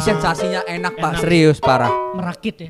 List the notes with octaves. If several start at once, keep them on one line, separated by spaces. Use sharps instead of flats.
C#4 G#4 A#4
A4 C5 D#5
A4
A4
A#4 D#5 E5 A#5
F#4 G#4 D#5 B5